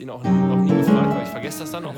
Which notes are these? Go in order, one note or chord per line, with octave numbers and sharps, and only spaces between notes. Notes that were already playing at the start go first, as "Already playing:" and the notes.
F#2 C3 F#3 D#4 G4
C#3 A#3 E4 A4 B4
D2 G#3 C#4 D4
E5
D#4